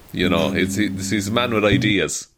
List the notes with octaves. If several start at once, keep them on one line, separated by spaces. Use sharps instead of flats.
G2 G3 C#4
B2 A#3 C#4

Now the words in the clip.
You know, he's he's, a man with ideas.